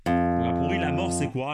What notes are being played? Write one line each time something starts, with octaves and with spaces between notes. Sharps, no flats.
F2